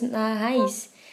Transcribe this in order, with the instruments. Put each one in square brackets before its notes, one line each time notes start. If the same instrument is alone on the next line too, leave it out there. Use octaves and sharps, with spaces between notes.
[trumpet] C5